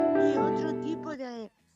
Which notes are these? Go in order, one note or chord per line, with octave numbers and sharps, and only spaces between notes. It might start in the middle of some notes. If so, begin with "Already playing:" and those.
Already playing: D4 E4 F#4
G4
B2 G3 A4